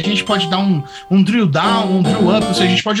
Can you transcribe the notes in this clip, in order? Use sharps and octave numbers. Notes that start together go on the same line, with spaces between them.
F#2
G4 C6
F#3 G3 D#4 B4
D2 A2 D#3 E3 F#5
D4 A4 D5 F5 C#6
A#2 F4 F#4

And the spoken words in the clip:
gente pode dar um, um drill down, um drill up, ou seja, a gente pode